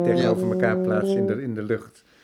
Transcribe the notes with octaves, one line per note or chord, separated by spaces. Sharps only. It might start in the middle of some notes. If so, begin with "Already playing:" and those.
Already playing: F3
F#3
G3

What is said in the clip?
tegenover elkaar plaatst in de, in de lucht,